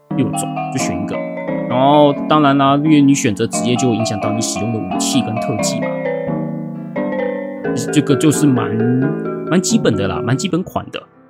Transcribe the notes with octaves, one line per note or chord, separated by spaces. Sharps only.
D#3 G3 C4 D#4
F5 G5
E5 F#5
F3 A#3 C#4 E4 D#5 F5
C#5 D#5
C#5
E3 G3 C4 D#4 C5 D5
C#5 D#5
D5 E5
G3 A#3 C#4
F#3 A#3 C#4
F3 A3 D4 D#5 F5
F5 G5
E5 F#5
G#3 C#4 E4 D#5 F5
E5 F#5
G3 A#3 C#4 F5 G5
E5 F#5
D#5 F5
E3 G3 C4 D5 E5
C5 D5
B4 C#5
D#3 F#3 A#3 D#4
G3 B3 D4 C5 D5
C5
B4 C#5
E3 A3 C#4 G#4 A#4
G4 A4
F#4 G#4
F3 A#3 C#4 E4 G4 A4
G#4 A#4
G4 A4
E3 A3 C#4 E4 G4 A4
F#4
F#4
D3 F3 G#3 B3
F#4
F#4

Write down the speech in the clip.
六种，就选一个。然后当然啦，因为你选择职业就会影响到你使用的武器跟特技嘛。这个就是蛮蛮基本的啦，蛮基本款的。